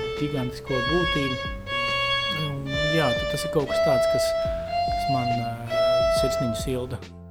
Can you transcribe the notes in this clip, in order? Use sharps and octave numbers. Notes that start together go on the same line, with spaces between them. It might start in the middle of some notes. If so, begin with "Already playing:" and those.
Already playing: A4
C#5
C#5
D5
E5
F5
E5